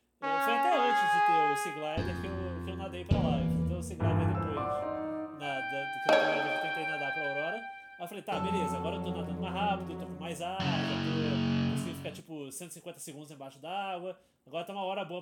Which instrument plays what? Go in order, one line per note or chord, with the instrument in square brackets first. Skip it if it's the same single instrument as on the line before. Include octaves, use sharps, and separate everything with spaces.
[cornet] C#4
G#4
[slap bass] F2
E2 E3 A#3
[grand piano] G1 E2 G2 A#2 E3
C5 E6
D5 F#5 C6 D6
D#4
[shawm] G5
[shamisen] D#4 C#5
[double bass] F2 [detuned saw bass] F#3 [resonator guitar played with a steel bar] A4
[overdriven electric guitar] F#2 C#3